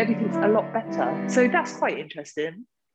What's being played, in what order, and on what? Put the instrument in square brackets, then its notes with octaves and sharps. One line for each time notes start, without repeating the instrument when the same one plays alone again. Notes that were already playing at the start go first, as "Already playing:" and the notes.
Already playing: [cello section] D3 F#3 A#3
[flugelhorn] E4
[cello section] D#3 G3 B3 [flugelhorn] E4